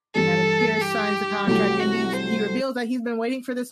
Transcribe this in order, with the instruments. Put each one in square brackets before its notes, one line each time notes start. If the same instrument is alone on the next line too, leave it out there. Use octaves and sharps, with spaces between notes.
[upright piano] G2 E3 G3 D4 [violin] A4
[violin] G4
[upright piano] C2 C3 F#3 A3 [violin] G4
[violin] F#4
C5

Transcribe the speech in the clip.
Adam Pearce signs the contract and he's he reveals that he's been waiting for this